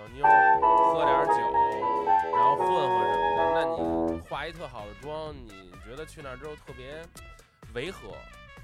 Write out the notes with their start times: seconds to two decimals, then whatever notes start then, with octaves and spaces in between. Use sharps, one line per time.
0.23 C#2 G5 A5
0.62 E3 A5 B5
1.01 C#2 A5 B5
1.27 G#5 A#5
1.41 C#2
1.53 G#5 A#5
1.80 E2 A5 B5
2.07 G5 A5
2.19 E2
2.32 A5 B5
2.59 F#3 G#5 A#5
2.98 E2
3.37 E3
3.76 E2